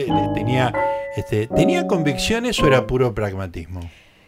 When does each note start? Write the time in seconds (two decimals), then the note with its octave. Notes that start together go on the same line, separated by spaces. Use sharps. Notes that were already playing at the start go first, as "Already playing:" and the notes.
0.07 G#1 D4 G#5 F#7
0.74 C#5 A5 F6 B6
1.50 F#3 C#4 G4 D#5
2.58 A2 C5 C6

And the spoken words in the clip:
eh, te- Tenía, este, ¿Tenía convicciones o era puro pragmatismo?